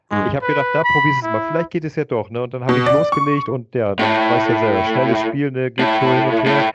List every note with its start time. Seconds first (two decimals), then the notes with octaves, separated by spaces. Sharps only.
0.11 G#3
0.42 B4
0.84 B5
1.23 E4
2.69 B2
2.86 D5
3.12 C#6
3.99 A2
5.79 A2
6.46 A2